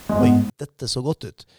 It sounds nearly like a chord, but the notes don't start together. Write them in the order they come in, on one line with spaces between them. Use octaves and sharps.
G#3 G#2 B3